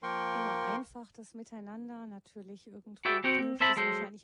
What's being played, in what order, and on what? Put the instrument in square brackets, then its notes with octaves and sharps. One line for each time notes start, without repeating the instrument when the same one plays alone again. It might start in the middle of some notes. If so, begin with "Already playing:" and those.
[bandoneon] F3 A#3 A#4 G5 C6 C#6
[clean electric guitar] F#4 G#4 B4 D5 E5 G5
C4 F#4 G4 C5 F#5 G5
C4
C4 C5 E5 A5 B5
F#3 G#3 A4 C5